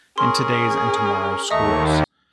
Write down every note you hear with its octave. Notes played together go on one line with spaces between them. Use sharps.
C#4 G#4 A#4 C6
D#2 A3 D#5 E5 A#5 C#6 D#6